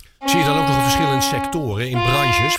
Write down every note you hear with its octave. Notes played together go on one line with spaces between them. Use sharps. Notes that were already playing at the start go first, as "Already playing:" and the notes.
C#4
F4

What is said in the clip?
Zie je dan ook nog een verschil in sectoren, in branches?